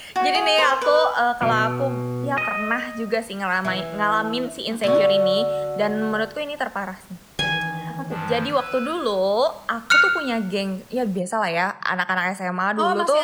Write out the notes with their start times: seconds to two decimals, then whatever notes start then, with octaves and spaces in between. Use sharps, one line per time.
0.16 F#4
0.35 G#4
0.58 C5
0.81 B4
1.43 B2
2.38 D#5
3.65 E3
4.84 D3 F#4
7.39 D#3 E3 G#5
8.09 G2 F3 D4
8.57 B4 E6 G#6
9.90 F6 F#6 C#7 F7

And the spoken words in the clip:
Jadi nih aku eh, kalau aku ya pernah juga sih ngalamin ngalamin si insecure ini dan menurutku ini terparah sih. Apa tuh? Jadi waktu dulu aku tuh punya geng, ya biasa lah ya anak-anak SMA dulu tuh